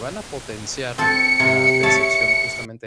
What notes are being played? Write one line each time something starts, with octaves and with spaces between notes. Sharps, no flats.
C4 A4 C#7
C3
C#5 E5 A5